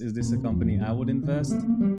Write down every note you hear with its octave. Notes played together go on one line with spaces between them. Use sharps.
A#2
C3
F2
F2
G2
A2
A#2
D#3
D3
C3
A3
A#3
A#3
G3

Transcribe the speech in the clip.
Is this a company i would invest?